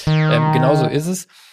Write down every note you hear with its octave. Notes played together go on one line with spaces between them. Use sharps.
D#3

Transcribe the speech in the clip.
ähm, genau so ist es.